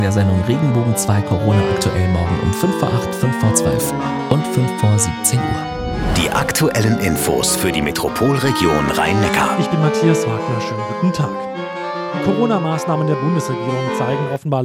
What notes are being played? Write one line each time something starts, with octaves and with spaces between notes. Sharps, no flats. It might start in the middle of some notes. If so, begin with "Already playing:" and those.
Already playing: G#3 D4
G#2
G#3
A#3
E3
G3
D3 D#4
D3 D4
C#4
G3 B3
F#3 C4
F#3
F#4
C#3
A3 C4 D#4 G4
A3
E3
F#3
A#3
A#3
E3 C5
D5
D2
C#3 F5
A#3 C#5 D#5 F#5
A#3
F#3
A#3
D#4
A#3
G#2
D#3
B3
D#2
G#3
E3
C4 C5 D5 F5
C4
G3
C#3 F5
D2
F#5
F#3
E2 C#5 D#5 F#5
E2
E2
A#3 A#4 C5 D#5
F3
D#4
A#3
G3
G3
G#3 D5
C4
G#3
A3
E3
E3
G#3 C5
A#2
G#3
E3
G2
C4
F3 C#5
F3
D5
F3
D3 F#4 A#4 C#5
D#4
F3
C4 F4 A4 C5
C3
G#3
F3
F3
C4
A3 D#4 G4 B4
G2